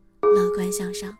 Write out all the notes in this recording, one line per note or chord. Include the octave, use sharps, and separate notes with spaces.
G#4